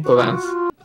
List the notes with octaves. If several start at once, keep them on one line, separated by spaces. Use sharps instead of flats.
F#4
F4
F#4
F4